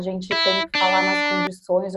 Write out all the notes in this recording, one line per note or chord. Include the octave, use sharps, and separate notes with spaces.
E4
D4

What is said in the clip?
gente tem que falar nas condições